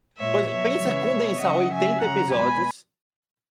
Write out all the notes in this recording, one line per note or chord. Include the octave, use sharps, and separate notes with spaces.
A#2 G#3 C#5 E5
B2 F#3 C#5 E5
C#3 E3 G#3
B2 G#3
C#3 F#3 D#5 F#5
C#3 F#3 E5 G#5
C#3 F#3 F#5 A#5
B2 G#3 G#5 B5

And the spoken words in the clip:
Pois, pensa condensar 80 episódios